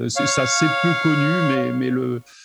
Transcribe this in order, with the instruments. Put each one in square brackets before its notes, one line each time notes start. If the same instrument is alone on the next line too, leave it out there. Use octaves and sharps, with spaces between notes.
[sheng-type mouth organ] C#5 F5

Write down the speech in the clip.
Ça, c'est peu connu, mais le